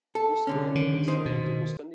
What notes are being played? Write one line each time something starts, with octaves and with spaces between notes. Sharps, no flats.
A4
C2 D3 C#4
D#3
D#4 C5
B2 D#3